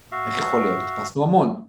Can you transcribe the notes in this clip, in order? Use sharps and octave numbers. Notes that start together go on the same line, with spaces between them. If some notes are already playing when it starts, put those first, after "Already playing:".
F#4 E5 F5